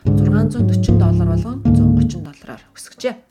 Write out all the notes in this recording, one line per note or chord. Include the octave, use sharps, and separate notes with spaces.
C2 G#2 D3
G#2 F#3
C#2 G#2 F3
C#2 G#2 D3 A#3